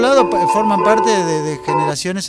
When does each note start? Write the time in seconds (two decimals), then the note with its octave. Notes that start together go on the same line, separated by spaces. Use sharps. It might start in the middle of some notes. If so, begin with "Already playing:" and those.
Already playing: C#4 F4 A#4 C#5
0.19 A5 B5
0.49 A5 B5
0.78 F#4 A4 C5 A5 B5
1.68 F#4 B4 G#5 A#5